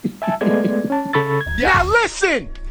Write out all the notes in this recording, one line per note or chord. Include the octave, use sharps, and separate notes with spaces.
E5 G#5 A5 E6
G#3 A3 B3 D5 G#6
C#4 A5
C#3 A4 B5 C#6 E6 A6
G#6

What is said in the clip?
Now listen,